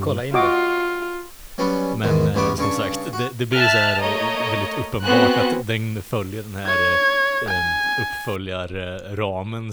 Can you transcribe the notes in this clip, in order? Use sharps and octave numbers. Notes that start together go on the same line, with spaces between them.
F4 F#4 D#5 D6
F#3 G3 B3 C#4
E2 G#2 D#3
A1 E2 B3 C#5 D6
G2 C#3 A5 C#6
F#4
E5 A5 F6 F#6
A3 A#3 C#5 D#5 A#5
B3 C4 F#4 C5 G#5 F#6
C#5 G#6
G#5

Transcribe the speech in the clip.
kolla in den. Men eh, som sagt, det, det blir så här eh, väldigt uppenbart att den följer den här eh, eh, Ehm, uppföljarramen